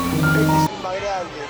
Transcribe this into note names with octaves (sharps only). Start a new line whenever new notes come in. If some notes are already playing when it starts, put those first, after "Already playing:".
Already playing: F2 C#6
D#3
F6
D#4
A#5